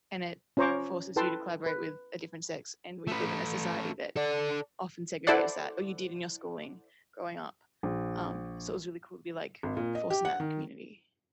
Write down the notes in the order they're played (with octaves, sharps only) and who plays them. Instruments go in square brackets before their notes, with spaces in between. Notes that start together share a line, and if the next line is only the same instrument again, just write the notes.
[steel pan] C#4 F4 C5 A#5 C#6 D6
E4 A4 B4 G5 A5 C6
B4
[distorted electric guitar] A3 B4
A4 D5
[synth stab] E4 A4 C5 D5 F#5
[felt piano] A#1
G#1
A#2
D#5
G4
F#5
D#3